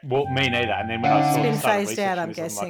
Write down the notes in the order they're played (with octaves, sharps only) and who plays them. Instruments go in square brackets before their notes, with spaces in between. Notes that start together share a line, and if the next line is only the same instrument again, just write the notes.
[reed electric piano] F#2 [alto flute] G5
[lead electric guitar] D3 [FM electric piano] C#4 D#4 [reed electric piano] F5 F#5